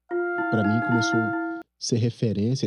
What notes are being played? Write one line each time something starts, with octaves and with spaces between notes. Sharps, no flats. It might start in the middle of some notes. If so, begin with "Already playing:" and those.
F4 F5
E4
D#4
D#4
E4
E4
E4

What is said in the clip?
pra mim, começou a ser referência.